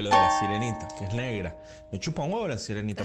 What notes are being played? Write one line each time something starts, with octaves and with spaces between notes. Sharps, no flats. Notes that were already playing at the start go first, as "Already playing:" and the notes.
D#4 C#5 G5 A5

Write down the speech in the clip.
lo de la sirenita, que es negra. Me chupa un huevo la sirenita,